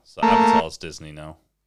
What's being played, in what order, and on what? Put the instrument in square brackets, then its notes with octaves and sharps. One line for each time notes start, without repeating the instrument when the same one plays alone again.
[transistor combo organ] A3 A#3